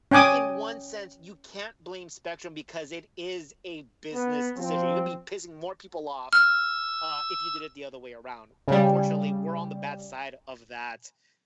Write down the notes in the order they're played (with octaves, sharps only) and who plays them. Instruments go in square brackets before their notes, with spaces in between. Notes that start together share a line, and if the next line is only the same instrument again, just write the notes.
[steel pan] C#4 G5 G#5 D6 D#6
[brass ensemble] B3
F3 C4
[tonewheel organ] E6 [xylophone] F6
[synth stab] C#3 G3